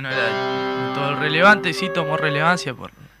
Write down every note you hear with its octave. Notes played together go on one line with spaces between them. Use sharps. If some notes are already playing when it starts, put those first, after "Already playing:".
G3 G4 C5
C#5